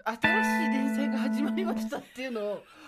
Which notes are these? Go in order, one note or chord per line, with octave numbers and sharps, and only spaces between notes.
A3 B4 A5